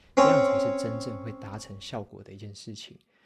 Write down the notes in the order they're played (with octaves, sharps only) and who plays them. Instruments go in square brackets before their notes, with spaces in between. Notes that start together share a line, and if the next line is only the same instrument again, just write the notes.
[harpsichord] C4 C#4 C#5